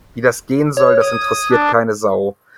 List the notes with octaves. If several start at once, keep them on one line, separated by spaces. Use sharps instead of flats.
C#5
D#6 G#6
D4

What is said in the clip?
Wie das gehen soll, das interessiert keine Sau.